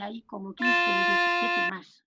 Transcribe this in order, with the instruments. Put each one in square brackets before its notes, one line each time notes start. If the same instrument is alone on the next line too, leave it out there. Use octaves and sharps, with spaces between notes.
[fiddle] F4 [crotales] A6 E7